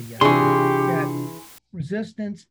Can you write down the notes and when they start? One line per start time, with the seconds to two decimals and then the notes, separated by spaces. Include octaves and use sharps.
0.21 C3 E3 D4 F4 G4 G#4 C6 C#6